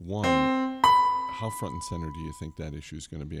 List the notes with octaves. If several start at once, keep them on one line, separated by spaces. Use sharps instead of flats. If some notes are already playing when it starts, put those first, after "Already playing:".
C4
B5